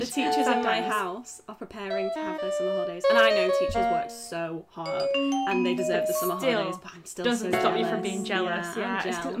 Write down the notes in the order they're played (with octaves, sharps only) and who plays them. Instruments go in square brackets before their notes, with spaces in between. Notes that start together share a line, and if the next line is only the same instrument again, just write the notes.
[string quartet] A4 F#5
[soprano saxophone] E5
D#4
D5
C#5
D#5
C#5
A#3
[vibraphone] C#5
C#5
C#4
G5
B3
D#5
C#6
[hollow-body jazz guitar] A3 F#4 C#5 F5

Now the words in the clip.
The teachers in my house are preparing to have their summer holidays, and I know teachers work so hard and they deserve But the summer holidays. But I'm still doesn't so stop you from being jealous. Yeah, I'm It's 'cause jealous.